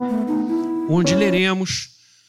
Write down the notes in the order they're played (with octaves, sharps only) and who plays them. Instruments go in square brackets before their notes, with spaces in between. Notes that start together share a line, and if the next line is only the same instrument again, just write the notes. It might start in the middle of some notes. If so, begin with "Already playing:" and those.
Already playing: [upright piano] B3
[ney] A3
D#4
E4
[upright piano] C#4 [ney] E4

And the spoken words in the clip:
onde leremos